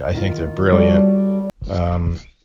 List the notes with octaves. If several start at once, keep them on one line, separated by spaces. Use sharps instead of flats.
D#3 F4
G3 F#4 A4 C#5 D5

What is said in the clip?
I think they're brilliant. Um,